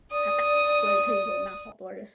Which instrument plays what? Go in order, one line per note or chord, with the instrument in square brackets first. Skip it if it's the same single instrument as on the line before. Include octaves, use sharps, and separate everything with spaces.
[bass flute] D5 [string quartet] D#6